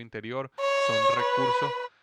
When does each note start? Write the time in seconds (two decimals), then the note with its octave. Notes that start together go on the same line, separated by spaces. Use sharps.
0.61 C#5
1.20 B4